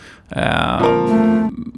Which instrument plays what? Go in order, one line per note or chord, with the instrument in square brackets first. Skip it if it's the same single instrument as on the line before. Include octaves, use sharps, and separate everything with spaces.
[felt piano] F3 A#4
[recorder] A3